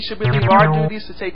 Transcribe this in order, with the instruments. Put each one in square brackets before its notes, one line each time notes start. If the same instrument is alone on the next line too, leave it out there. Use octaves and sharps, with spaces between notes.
[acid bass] B2
C#3
A#2
A3
D#3